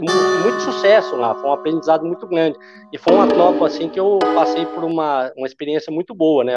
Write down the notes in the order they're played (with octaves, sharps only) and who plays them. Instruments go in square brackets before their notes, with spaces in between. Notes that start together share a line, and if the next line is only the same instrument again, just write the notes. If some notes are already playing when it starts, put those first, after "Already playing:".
[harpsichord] G#3 F#4 D5
[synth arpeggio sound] B3 D4 D#4 A4 A#4 D5
D4 D#4 G4 G#4 D5
D#4 G#4 B4 F#5 D#6